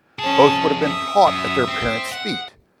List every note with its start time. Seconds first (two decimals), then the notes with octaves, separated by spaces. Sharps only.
0.19 F2 C#4 G#4 A5
0.81 E5 D#6
1.27 F#2
1.68 C4
2.12 F#5